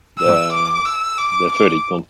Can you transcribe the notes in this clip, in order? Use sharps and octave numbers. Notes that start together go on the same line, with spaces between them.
E6
D6
E6
D6
D6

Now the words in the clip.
Det, det fører ikke noe